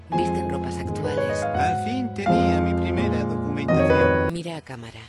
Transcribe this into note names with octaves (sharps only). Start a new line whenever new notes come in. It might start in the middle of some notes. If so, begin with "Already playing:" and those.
F2 F3 G#3 G#5
G#2 D#3 G#3
B4
C#5
D#5
F5
G#2 F#3 F#5
F2 F3 G#3 F5
A#2 G#3
F2 D#3 F#3 D#5
C#5
B4
C#5